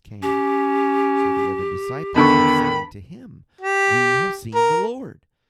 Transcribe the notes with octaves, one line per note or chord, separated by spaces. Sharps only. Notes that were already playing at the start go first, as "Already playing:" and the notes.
C#4 G4
E2 D3 D#3 B5 C#6
G4
A#4